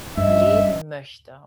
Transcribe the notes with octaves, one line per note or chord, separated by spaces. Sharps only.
G2 C#4 D4 D#5 E5